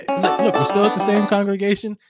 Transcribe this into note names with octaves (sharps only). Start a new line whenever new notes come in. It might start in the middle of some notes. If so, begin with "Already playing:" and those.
C#4
F#4 A4 D5
C#4
F#4 A4 D5
G3
B3 D4
G3
B3 D4